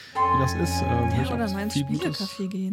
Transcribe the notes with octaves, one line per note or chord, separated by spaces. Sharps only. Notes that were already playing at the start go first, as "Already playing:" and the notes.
F2 C#4 A4 G5 G#5 C6
C#5